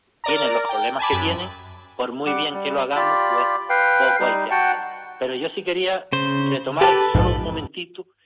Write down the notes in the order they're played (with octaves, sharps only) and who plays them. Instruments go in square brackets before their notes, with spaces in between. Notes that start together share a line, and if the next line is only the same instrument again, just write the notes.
[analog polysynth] A#4 D5 A#5
G5
G#5 A5 B5 D6
F#2
[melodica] G3 F#5 D6
G3
F4 G4 D5 B5
B4 F5 G5
G3 D#4
F#4 F#5 G5 A5
[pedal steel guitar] C#3 C5
[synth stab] G4 A5 [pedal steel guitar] A4 B4
[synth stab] A#1 F2 G#2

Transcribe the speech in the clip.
tienen los problemas que tienen, por muy bien que lo hagamos, pues poco hay que hacer. Pero yo sí quería retomar solo un momentito